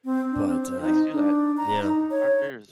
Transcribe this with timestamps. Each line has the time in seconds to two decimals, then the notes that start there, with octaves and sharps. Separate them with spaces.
0.05 C4
0.32 D4
0.48 C4
0.71 C5
0.82 D#4
1.12 D4
1.57 A#5
1.82 D#4
2.11 C#5